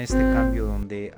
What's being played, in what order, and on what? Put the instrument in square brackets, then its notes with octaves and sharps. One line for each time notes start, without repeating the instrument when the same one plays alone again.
[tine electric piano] G#1 [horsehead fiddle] C4